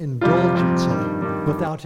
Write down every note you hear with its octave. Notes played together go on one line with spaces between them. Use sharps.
F2 C3 G3 C4 F4
F2 C3 G3 C4 F4
G2 D#3 G3
G2 D#3 G3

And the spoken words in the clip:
indulgence in it without